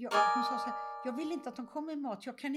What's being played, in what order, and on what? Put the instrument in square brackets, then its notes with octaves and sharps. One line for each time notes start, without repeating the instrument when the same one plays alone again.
[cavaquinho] A#4 D5 D#5 G#5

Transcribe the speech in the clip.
jag, hon sa så här, jag vill inte att de kommer med mat, jag kan